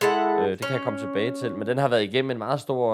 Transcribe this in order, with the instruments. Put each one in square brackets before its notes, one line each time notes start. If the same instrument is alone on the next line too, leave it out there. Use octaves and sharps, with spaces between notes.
[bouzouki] G#3 E4 A4 F#5
C#4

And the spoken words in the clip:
Øh, det kan jeg komme tilbage til, men den har været igennem en meget stor